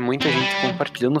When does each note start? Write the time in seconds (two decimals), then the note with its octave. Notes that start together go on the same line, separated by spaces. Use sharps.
0.21 C4
0.27 E3
0.34 E4
0.41 G3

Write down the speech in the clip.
muita gente compartilhando